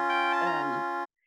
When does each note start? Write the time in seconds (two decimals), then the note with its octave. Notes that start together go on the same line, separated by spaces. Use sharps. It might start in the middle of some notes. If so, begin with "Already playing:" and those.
Already playing: C#4 F4
0.09 G5
0.32 A5
0.46 A#5